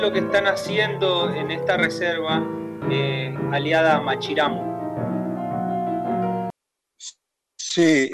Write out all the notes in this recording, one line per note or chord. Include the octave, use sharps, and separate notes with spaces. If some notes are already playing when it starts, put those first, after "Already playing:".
Already playing: A2 E3 G3 C#5
A2 E3 G3 C5
C#5
D5
C#3 F3
A4
G#4
C#3 F3 G#4
G#4
B4
A2 E3 G3
A2 E3 G3 A#4
C#3 E3 G3
C#3 E3 G3
A#2 F3 A4
G#4
G4
A#2 F3 F4
E4
D#4
B2 F#3 C#4
E4
D#4
E4
F4
B2 F#3 F#4
F4
E4
A#2 F#3 F4
A#4